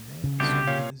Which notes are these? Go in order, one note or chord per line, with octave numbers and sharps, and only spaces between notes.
C#3
C2 B2 D3 G4
A#2 C#5 F5